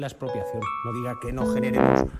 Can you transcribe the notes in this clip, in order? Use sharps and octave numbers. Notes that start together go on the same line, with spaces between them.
B4 C#5 G#5
C#6 D6 E6
A3 B4
C2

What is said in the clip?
la expropiación. No diga que no generemos